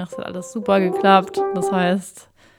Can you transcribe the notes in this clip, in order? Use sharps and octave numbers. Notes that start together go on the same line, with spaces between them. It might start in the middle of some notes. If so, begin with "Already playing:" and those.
C5
C5
B4
E4
F#4
G4
A4
G4
G4